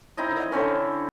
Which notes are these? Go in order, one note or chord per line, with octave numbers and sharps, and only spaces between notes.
C4 D#4 E4 D#5
D3 C4 C#4